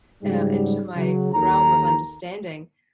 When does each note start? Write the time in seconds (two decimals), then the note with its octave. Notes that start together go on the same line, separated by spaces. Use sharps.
0.23 G#2 C#3 F#3 G3
0.95 C#3 F#3
1.34 D#2 D#3 A4 A#5